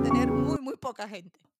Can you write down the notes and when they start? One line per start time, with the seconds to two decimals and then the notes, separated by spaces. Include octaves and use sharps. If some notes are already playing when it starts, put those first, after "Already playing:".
Already playing: E2 C#3 F#3 G5
0.11 E2 C#6
0.30 C#3